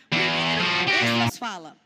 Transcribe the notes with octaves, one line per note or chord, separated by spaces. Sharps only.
E2
F3 F#4
F#4 G4
A#2